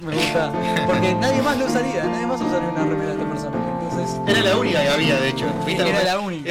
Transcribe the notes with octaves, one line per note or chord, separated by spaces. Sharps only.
D3 A3 D4 F4
F3 A3 C4
A2 F3 C4 D#4
A#2 A3 D#4
D#3 A#3 F4
F3 A#3 F4
D3 F3 A#3 D#4
D#3 G3 D4 F4
D#3 A3 D4
A#2 F3 C4
C3 F3 A3
A2 G3 A#3 D#4
D3 F3 A3 C4
C3 D#3 A#3
D3 F3 A3
F3 C4 F4